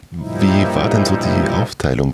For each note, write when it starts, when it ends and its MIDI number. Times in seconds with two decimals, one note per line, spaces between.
0.20 1.63 43
0.20 1.63 46
0.20 1.63 53
0.20 1.63 55
0.20 1.63 63
0.20 1.63 64